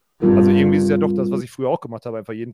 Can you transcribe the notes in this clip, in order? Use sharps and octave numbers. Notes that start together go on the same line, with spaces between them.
G2 G3 C4 F4 A#4